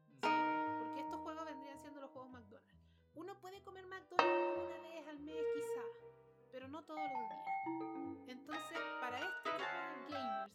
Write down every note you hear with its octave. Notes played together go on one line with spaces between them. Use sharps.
D#4 A#4
D#4 F4 C#5 E7
A#4
G5
A5
D#5
G5
E4
A4
C#4
D#5 G#5 A#5
D#4 A#4 D5
A#5 F#6
D#4 E4 B4
C#4 F#4 C5 A5
E4 G5